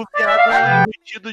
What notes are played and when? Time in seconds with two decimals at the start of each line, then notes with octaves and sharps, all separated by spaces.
0.15 D5
0.26 E5
0.37 F5
0.49 G5
0.60 C3 F3 B3